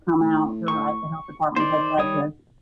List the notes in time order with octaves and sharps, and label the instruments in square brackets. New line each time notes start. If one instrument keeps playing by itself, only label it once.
[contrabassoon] A2
[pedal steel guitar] C#6
[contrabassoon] D#3 [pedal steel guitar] C5 D5
[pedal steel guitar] G3 C#5 D#6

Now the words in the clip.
come out, you're right, the health department has had to